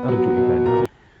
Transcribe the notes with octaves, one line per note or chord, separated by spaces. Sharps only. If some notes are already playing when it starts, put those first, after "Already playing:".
Already playing: B3
F#3
B2
A#2 A#5